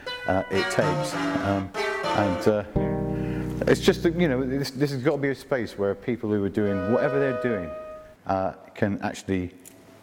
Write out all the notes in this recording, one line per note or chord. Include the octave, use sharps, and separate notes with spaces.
B4
F#3 A#3 F#4
D3 F3
F#2 A#2 E3
G#3 A3 G4
G#2 F3 D5
B1 D#3 G3
B4 D#5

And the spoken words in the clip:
uh, it takes. Um, and uh, it's just, you know, this, this has got to be a space where people who are doing whatever they're doing uh, can actually